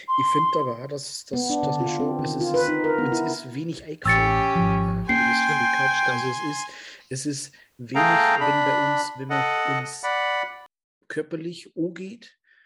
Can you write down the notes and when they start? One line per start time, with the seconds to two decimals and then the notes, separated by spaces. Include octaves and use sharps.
0.08 C6
1.33 B3
1.50 D4
1.63 D3
1.80 F4
2.00 C4
2.19 D#3
2.40 F4
2.54 B4
2.68 D#4
2.84 A#4
2.98 B3
3.12 E4
4.05 A1 C#4 G4 E6 A6 C#7
4.55 G#1 F3
5.09 A#3 C#4 G5 G#5 C6 C7
7.95 A3 G#4 A4 F5 G5 A#5
8.40 D4 B5
9.30 A4 D#5 F#5
10.03 D5 F#5 B5